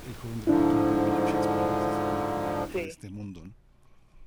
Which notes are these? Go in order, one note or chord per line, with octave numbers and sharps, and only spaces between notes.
G#2 D3 F3 D4 E4